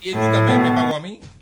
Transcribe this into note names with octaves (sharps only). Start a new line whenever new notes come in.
A2
B2